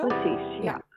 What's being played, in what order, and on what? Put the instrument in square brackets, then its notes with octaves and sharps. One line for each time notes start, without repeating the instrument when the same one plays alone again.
[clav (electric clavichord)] E2 C3 G3 B3 D5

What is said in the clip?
Precies, ja. ja.